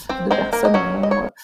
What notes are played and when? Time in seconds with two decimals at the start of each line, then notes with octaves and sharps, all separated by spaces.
0.09 C4 C5
0.31 G#3 C4 C5
0.53 A#3 A#4
0.65 D#5
0.74 F#3 C#4 C#5
1.03 D#5
1.11 C#5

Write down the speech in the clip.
de personnes vont euh,